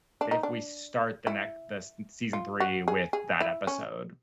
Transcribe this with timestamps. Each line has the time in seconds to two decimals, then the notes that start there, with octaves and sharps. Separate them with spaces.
0.21 D4
0.31 D#4
0.43 D4
1.27 E4
2.33 F4
2.60 F#4
2.88 G#4
3.13 G#4
3.41 E4
3.67 C#4